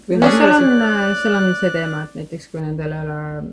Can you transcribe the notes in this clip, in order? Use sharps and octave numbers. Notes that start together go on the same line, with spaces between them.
C#4 D4 G#4 D5 F#6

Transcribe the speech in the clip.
no seal on, seal on see teema, et näiteks kui nendel ei ole